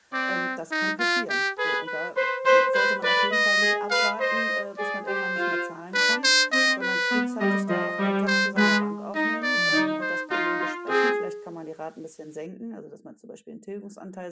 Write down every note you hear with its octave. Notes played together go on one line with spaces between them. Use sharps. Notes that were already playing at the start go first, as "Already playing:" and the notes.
C4 D5
D#4
F4
G4
G#4 B4
B4
B4 C5
B4 C5
B4 C5
B4 D5
D#5
G#4
B4 F5
C5 D#5
G#4 D5
G4 C5
F4
D4 B4
C5
C4 D#5
B4
B3
G3 D#5
F3 D#5
G3
C5
G#3 B4
D#4 D#5
D5
D#4
C5
D#4 F4
F4
C4 G#4